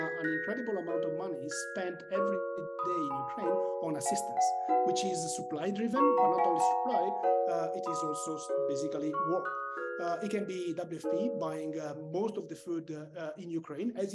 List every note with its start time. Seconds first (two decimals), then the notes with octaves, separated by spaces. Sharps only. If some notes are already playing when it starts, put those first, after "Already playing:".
Already playing: F4 G#4 B4 G#6 B6
0.24 F#6 A#6
0.88 F4 A#4 C#5
1.51 F6 G#6
2.15 F4 A#4 C#5 C#6 F6
2.79 B5 D#6
3.11 G#5 B5
3.42 F#4 A#4 C#5 G#5 B5
4.06 F5 G#5
4.37 F#5
4.69 D#4 F#4 B4 F#5
5.96 F4 B4 A#5 C#6
6.17 F#5 A#5
6.38 F5 G#5
6.60 F#5 A#5
6.91 F5 G#5
7.23 F4 A#4 C#5 F#5
7.86 B5 D#6
8.49 F4 G#4 C#5
9.13 C#6 F6
9.45 D#6 F#6
9.77 F4 G#4 B4 F6 G#6
11.04 D#4 A#4 C#5